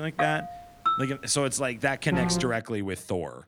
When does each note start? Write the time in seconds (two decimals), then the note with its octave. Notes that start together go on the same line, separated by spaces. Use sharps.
0.19 F5 D#6
0.86 E6
2.11 A1 F3 F#3